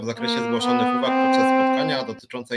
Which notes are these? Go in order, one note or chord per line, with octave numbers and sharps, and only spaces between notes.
A#3
B3
C4